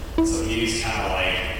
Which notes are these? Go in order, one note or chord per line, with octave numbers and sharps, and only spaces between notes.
E4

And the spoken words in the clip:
So he's kind of like